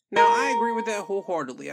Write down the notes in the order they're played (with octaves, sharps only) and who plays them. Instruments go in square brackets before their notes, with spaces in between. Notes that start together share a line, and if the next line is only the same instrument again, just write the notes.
[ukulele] A#4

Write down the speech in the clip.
Now, I agree with that wholeheartedly.